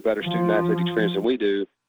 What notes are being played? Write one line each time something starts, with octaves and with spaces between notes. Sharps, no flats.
F3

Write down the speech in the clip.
better student athlete experience than we do.